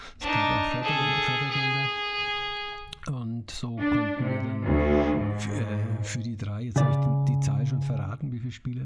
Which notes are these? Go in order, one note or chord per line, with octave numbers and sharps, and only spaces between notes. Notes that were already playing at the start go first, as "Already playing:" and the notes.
D4 D#4
G#4 A4
G#4
D4
C3
D2
G#2
C#3 D5